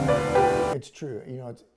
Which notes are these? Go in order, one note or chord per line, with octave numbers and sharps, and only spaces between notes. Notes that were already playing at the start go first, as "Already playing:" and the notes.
Already playing: E1 D2 C3 F3 F5
B4 D5
G4 B4